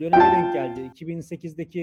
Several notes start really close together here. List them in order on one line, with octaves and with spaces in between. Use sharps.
G5 F4 A5